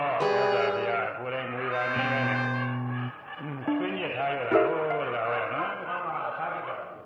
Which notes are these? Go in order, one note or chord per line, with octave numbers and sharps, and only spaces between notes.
G3 G#4 B4
C5
B2 G5
D4
E4 F4 G4 A4 D#5 F5
F5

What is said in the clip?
မြတ်စွာဘုရားကိုယ်တိုင်ဝေဘာနေပဲနဲ့ဆွင့်ညစ်ထားရတာကိုတကားဟောရနော်မှန်ပါသာပြီတော့